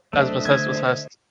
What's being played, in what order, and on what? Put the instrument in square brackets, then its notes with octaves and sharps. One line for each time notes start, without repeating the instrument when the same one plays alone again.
[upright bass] F#3 [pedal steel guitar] A3 D4 [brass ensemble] C5 D#5 E5
[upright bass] D3 [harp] G#6